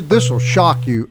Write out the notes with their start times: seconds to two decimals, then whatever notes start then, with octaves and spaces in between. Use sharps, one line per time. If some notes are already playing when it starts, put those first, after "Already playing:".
0.11 B2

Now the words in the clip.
This will shock you.